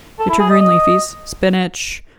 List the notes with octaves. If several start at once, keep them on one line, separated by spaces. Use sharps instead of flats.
A4
E4
G#4
D#5
D#5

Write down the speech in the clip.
get your green leafies spinach,